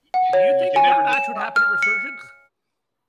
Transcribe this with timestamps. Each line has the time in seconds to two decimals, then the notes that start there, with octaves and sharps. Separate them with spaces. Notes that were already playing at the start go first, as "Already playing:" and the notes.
0.14 F#5
0.33 C#5
0.76 G#5
1.13 E7
1.56 F6
1.83 C#7